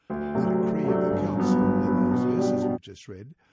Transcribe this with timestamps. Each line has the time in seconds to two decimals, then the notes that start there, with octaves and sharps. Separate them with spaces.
0.10 D2
0.35 C3 F#3 A3 D4
0.60 D2
0.84 C3 F#3 A3 D4
1.10 G1
1.36 G2 F#3 B3
1.61 G1
1.86 G2 F#3 B3
2.11 B2
2.37 G3 D4 G4
2.62 B2